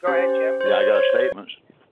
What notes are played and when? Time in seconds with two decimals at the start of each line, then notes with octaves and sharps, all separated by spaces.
0.07 C#4 G4 C5
0.61 C5
0.66 C#5
0.81 C5
0.95 C#5
1.10 C#5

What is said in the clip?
Go ahead, Jim. Yeah, I got statements.